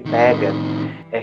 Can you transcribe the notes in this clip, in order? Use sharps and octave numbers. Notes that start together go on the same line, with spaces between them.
A2 D#3